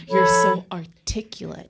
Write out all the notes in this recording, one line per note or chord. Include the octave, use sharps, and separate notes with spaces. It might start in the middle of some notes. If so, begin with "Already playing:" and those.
A4 C#5 B5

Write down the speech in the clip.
You're so mm-hmm. articulate.